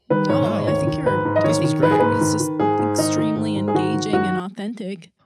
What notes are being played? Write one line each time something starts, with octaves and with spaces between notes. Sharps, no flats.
D#3 B4
G#2 C#5
G#2
D#3 C#5
D#3
G#2 B4
G#2
D#5
D#3 C#5
D#3
G#2 B4
G#4
G#2 B4
D#3
D#3
G#2 G#4
G#2
D#3 D#4
D#3
G#2
G#2
G#4
D#3 F#4
D#3
F#2 F#4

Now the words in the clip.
No, No. I think you're. I This was great. It was just extremely engaging and authentic.